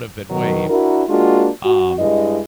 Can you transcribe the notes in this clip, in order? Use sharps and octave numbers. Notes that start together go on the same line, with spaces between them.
B2 D#3 F#3
D4 E4 F#4 A#4
G#3 A#3 D4 F4 F#4
F#4
G2 G#3 E4 D#5